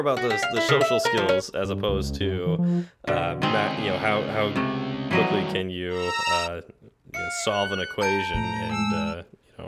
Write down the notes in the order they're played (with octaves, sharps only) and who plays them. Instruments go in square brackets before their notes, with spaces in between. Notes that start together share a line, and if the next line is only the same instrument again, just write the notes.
[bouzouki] F#4
G4
F5
E4
C#3
E5
A#4
F3
C#4
[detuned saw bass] G2
C#2
F#2
E3
F3
[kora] B2 D3
[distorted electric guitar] C#2 G#4 [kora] D#3 C4
[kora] C3 A3
[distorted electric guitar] G2 D#3 [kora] E3 F#3 D#5
[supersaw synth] A#5 E6
[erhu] F5 [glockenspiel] C#7
[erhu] F#6
[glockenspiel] A5 G6 D7 [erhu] A#5
[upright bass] A2 [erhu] A#5
[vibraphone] G#3 [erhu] E6